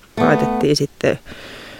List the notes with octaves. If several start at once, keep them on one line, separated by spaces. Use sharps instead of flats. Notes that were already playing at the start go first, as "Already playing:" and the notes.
A3 B3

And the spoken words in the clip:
laitettiin sitten